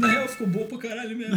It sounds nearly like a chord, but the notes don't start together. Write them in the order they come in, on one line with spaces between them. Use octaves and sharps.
E6 E7 A6 C#7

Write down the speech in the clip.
Na real, ficou bom pra caralho mesmo.